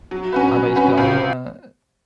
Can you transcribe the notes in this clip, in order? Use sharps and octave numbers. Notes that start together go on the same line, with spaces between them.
F#3
C#4 F#4 B4
F#3
C#4 F#4 B4
C#2